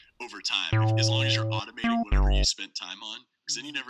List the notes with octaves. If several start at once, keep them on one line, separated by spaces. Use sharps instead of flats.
A2
A#3
G1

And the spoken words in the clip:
over time. If, as long as you're automating whatever you spent time on because then you never